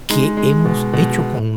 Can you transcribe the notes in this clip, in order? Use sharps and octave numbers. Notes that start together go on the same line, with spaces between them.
G#3 D#4
G#3
B2
B2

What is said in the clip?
qué hemos hecho con